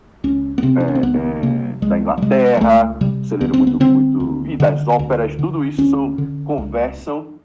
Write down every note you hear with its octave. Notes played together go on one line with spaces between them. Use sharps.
C#2 C#4
B3
C3 C4
D4
C#4
C4
C#2 B3
C3 A#3
C#2 G#3
G3
C3 G#3
G#3
C#2 A3
C3 G3
D2 B3
C4
B3
D3 C4
D2
D3
D2
D3
D2 C#4
D3
C#2